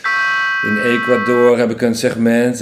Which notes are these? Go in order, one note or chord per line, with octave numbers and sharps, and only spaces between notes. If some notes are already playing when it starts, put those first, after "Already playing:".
C#6 E6 G6 B6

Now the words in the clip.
in Ecuador heb ik een segment.